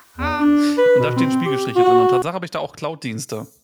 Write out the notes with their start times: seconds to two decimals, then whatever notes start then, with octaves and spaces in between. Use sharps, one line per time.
0.17 E2
0.39 D4
0.78 B4
0.99 B2
1.16 C4
1.46 G4
1.76 F#4